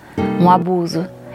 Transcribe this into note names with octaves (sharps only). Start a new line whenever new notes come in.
C3 G3 A#3 D#4 A4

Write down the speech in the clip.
um abuso.